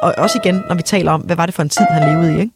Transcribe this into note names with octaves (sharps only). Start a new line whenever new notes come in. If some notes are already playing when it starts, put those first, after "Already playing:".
Already playing: D#5
E5
F5
E5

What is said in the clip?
Og også igen, når vi taler om, hvad var det for en tid, han levede i, ikke?